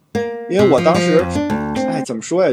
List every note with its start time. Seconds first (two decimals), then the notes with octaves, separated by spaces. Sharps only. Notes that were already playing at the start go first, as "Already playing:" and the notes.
0.15 A#3
0.59 C3
0.78 F3
0.94 F3
1.19 F2
1.35 D4
1.50 D2
1.76 C4